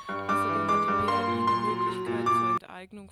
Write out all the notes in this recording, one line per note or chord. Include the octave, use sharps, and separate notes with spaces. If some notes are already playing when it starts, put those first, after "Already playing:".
Already playing: C#6
G2
G2 D6
E3
G#3 D6
G2
A#3 C6
A#2
A#2 C6
F#3
F#3
A#2
A#2 D6